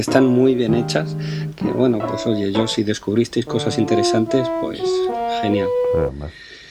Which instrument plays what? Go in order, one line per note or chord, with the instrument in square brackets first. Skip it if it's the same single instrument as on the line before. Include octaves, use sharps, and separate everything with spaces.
[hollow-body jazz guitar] D#4 F4 A#4 B4 C#5
D#3 G#3 A#3 D4 G4
G3 D#4 F#4
D4 E4 G4 B4 C#5 E5
A4 B4 C#5 D5 E5 A5
[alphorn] D3
F4
E4
F#4
A#3
B4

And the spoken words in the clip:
están muy bien hechas, que bueno, pues oye, yo si descubristeis cosas interesantes, pues genial.